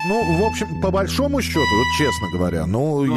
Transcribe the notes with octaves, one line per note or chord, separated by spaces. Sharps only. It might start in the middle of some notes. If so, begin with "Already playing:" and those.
Already playing: A5
E2
E2
B5
F#2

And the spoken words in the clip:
Ну, в общем, по большому счету, вот честно говоря, ну, ну.